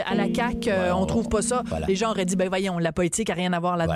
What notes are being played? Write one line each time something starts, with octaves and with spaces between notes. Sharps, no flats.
F3 G#3 A#3